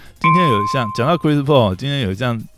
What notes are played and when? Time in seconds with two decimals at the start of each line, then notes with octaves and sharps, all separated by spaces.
0.24 C6 C#7 D7